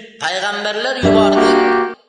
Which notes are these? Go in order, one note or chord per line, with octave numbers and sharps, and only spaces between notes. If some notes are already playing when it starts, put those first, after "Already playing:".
G3 D4 E5
A#3 F#4 G4